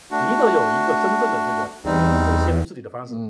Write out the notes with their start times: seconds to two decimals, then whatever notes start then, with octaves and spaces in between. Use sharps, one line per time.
0.11 A3 D4 F#4
1.85 E2 G3 C4 D#4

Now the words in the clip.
你都有一个真正的这个这个协同治理的方式，